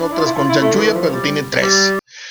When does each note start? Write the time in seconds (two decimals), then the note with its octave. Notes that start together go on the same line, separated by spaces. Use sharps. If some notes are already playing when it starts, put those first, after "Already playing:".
0.01 D4
0.12 E4
0.19 F4
0.25 E4
0.37 F4
0.49 E4
0.62 A3
0.71 D3
0.78 E3
0.95 F3
1.11 G3
1.60 G3